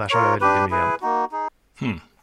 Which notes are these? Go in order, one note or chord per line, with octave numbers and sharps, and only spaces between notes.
F4 A#4 C#5
D4 G4 B4
E4 G#4 B4
A#3 D#4 F#4
D#4 G#4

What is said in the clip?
det er så veldig mye igjen. Hmm.